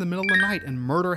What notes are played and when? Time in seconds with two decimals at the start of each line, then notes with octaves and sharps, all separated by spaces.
0.23 D7
0.29 G#6
0.34 A#6
0.40 G6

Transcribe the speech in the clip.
the middle of the night and murder